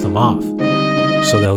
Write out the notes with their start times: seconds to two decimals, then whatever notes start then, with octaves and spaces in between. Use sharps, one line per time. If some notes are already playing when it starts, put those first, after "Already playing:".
Already playing: F3 G#3 D#4
0.23 F3 G#3 D#4
0.59 D3 G3 C4 D#4 D#5
0.96 D3 G3 C4 D#4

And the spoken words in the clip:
them off. So they'll,